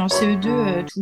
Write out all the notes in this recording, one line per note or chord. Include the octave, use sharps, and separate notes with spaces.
F#2 C#5
D3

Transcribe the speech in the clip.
en CE2, euh, tous